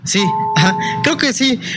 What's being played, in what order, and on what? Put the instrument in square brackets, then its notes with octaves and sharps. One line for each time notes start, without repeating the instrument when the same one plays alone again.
[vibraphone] G#4 A5 C6